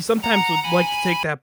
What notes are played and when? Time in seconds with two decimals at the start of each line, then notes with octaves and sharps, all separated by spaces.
0.23 F#5 A#5
0.64 G#5 B5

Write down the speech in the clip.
sometimes would like to take that